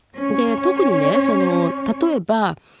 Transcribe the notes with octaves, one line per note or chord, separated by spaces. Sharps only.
C#4 C#5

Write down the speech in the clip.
で特にねその例えば